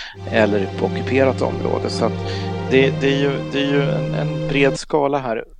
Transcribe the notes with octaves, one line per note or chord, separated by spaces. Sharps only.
G2 F3 G4
A#4
D#2 D#3 C5